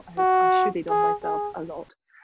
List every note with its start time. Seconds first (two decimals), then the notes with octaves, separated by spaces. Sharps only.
0.18 F#4
0.89 G#4
1.24 G#4